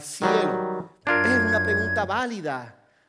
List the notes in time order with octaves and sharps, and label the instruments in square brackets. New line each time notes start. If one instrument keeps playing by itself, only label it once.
[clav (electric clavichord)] D#3 F#3 G3
[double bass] F#2 [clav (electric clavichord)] D4 F4 A#4 [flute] G#6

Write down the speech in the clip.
cielo? Es una pregunta válida.